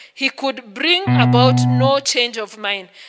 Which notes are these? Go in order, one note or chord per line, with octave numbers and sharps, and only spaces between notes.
B2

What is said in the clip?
He could bring about no change of mind,